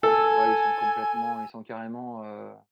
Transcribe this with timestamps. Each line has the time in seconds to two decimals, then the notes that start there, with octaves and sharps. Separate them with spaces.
0.03 A4 G#5